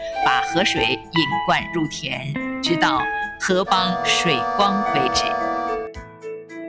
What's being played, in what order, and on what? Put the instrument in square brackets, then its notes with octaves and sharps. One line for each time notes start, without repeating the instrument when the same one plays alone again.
[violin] G5
G5
[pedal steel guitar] B5
C4
D#4
G#5
[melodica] A#3 B3 D5